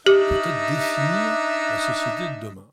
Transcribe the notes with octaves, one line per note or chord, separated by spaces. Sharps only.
D4 D#4 G4 E5